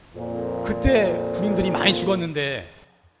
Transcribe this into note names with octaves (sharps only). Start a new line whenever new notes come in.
F2 A#2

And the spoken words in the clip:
그때 군인들이 많이 죽었는데